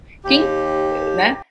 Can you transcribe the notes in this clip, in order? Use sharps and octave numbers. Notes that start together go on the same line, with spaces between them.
D#2 G4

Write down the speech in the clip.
quem, né?